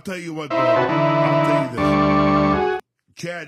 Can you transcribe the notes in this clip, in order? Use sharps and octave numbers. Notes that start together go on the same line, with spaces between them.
D#4 E4 C5 E5
C3 F#4 B4 C#5 A5
D3 E3 D#4 E4
D2 G3 D4 C#6
F#4 G#4